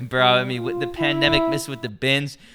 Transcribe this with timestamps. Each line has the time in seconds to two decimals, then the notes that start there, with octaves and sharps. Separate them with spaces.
0.17 G3
0.54 F4
0.98 E4